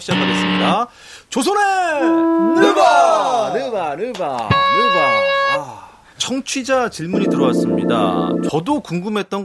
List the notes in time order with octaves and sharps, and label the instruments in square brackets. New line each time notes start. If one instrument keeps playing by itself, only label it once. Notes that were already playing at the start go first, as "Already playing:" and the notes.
[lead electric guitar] F#3 D4
[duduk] E4
[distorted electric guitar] C#5
[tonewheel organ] F3 A#3 C4 D4 E4 A4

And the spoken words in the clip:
시작하겠습니다. 조선의 느바 느바 느바 느바 아. 청취자 질문이 들어왔습니다. 저도 궁금했던